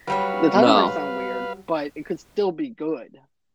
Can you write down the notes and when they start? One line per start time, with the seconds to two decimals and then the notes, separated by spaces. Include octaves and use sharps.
0.07 F#3 G3 B4 C#5 F5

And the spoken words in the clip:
The title No. might sound weird, but it could still be good.